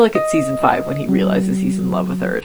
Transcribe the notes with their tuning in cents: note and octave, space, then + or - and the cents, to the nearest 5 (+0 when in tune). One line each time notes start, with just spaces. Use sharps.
D#5 +5
F#3 +45
F#3 -10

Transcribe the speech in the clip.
like it's season five when he realizes he's in love with her. It